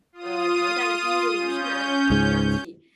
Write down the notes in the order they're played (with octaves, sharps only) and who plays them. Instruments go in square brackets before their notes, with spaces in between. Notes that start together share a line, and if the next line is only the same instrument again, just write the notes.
[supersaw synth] F4 D#6 D#7
C#4 G6
[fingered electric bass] C#2 G#2 C#3